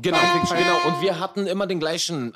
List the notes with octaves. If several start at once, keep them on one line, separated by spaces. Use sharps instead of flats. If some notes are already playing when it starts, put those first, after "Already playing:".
F4
F4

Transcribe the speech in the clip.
Genau, genau. Und wir hatten immer den gleichen.